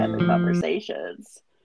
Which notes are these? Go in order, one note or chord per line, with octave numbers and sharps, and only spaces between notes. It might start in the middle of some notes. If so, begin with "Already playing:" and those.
Already playing: A2 A4
F3